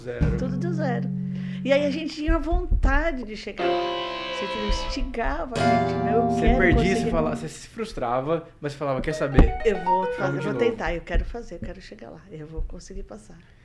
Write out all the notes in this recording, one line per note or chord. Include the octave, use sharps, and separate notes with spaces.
C#3 F#3
C2 C#4 E4 F4 G4 C5 F5 E7
E2 A#2 G4 F5
D#5
G4
F#5
D#5
F#5
A#5
B4
F4
A#4
C#4